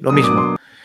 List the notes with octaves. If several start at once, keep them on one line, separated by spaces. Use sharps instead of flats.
B2 F#3 A#3 D4 D#6
D6
C6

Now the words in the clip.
lo mismo.